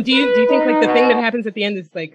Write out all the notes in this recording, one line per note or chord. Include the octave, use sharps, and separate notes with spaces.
B4
D#4
B2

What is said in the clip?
Do you do you think like the thing that happens at the end is like